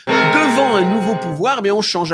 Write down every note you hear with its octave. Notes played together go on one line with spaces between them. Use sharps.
C3 G#3 A#4